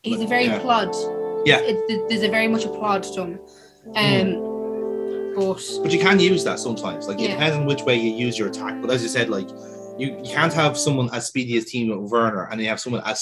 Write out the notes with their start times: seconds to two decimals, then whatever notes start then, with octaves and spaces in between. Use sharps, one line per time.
0.16 F2 D3 A3 A4
2.00 D2 D3 G3
3.84 D2 C3 A3
4.76 G4
5.68 A2 A3 G4
6.60 D4
7.52 A2 A3
8.45 C4
9.37 A2 G3
10.29 D4